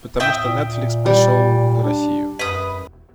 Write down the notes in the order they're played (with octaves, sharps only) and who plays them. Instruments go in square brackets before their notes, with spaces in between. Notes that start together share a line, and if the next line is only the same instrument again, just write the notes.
[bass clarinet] A2 [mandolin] E5 G5 D#6
[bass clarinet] A#2
A#2
[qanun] G3
[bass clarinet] D4
[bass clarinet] F#2 [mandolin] B4 D#6